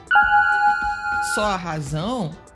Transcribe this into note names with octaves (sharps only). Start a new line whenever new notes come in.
G#5 F6 F#6